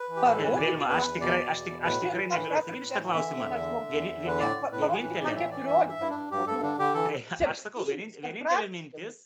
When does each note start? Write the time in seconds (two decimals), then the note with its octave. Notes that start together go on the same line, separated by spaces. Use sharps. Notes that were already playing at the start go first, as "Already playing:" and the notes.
Already playing: B4
0.09 E3
0.16 G4
0.26 A2 A4
0.42 E3 B4
0.57 B2 D5
0.73 E2
0.89 E2 B4
1.05 E2
1.21 B2 D5
1.37 B2
1.53 E2
1.69 B2
1.84 A2 B4
2.00 E3
2.17 E3
2.33 A2
2.48 A2
2.65 A2
2.80 A2
2.96 E3
3.12 D3 E5
3.28 D3
3.44 E2
3.60 D3
3.76 D3
3.92 E2
4.07 E2
4.23 D3 B4
4.40 A2 D5
4.56 A2
4.72 A2 B4
4.87 E3
5.03 A2 B4
5.20 A2 D5
5.35 E3 E5
5.51 E3 D5
5.67 G2 E5
5.83 G2
5.89 E5
5.98 G2 E4
6.10 G2 D4
6.31 G2 G4
6.47 G2 A4
6.62 D3 D4
6.79 D3 G4
6.94 E3 A4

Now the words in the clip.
Parodykit Vilma, aš tikrai, aš, tik, aš tikrai negaliu atsakyti šitą klausimą. Vienintelė. man 14 žmonių. Tai aš sakau, vienintelė mintis,